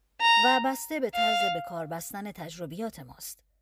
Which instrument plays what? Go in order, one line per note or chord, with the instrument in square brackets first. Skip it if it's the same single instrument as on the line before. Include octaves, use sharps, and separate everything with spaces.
[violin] A#5
F5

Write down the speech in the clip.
و بسته به طرز به کار بستن تجربیات ماست.